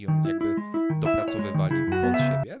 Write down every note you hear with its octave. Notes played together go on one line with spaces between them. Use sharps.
D#3
E4
E4
G#3
E4
D#3
E4 E5
E4
C#5
G#3
D#3
C#3 E4
F#2 F#4
B3
E5
C#3